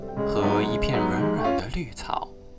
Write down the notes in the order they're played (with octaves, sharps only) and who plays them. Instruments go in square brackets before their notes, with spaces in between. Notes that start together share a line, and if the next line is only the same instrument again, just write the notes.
[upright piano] C#3 [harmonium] G#3
[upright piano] F#3 B3 D#4
C#3
F#3 B3 D#4
[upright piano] G#2 [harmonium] G#3
[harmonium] A3
[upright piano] C#4 F4